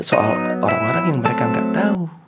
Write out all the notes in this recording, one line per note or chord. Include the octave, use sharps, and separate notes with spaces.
F#3 B3 D#4 D#5
E4 E5
F#3 A3 C4 A4 A5